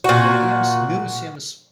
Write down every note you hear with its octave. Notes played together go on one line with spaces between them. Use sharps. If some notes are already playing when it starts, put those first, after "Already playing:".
A#2 F#4